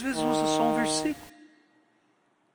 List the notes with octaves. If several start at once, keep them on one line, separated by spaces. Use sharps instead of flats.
D#3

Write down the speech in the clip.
vezes usa só um versículo.